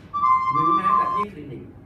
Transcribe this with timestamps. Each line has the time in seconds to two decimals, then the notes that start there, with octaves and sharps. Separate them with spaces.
0.14 D6
0.23 C6
0.54 D6
0.86 D6
0.89 C6